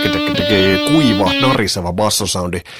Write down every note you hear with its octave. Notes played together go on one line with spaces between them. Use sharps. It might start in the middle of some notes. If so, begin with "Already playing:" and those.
Already playing: D4
C#4
D4
C#4